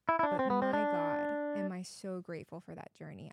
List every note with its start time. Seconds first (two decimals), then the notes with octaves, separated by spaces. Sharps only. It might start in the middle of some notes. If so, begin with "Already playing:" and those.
0.09 E4
0.19 E4
0.23 D4
0.39 C4
0.50 B3
0.62 C4
0.73 D4